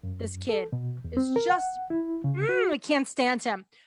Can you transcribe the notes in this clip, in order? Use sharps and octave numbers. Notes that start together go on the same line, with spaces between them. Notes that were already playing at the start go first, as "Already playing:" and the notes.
F#2
A4
B2
E2
C4
A#4
F#5
E4
C#3
F#4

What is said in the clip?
This kid is just, mm, I can't stand him.